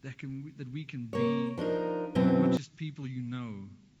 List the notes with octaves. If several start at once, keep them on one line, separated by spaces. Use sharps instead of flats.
A#3 C#5
F3 D4 D#4 A#4
F#2 B2 E3 F#3 C4